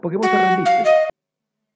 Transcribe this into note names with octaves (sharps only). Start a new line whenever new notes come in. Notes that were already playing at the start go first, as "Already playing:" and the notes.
F#4
F5
D#5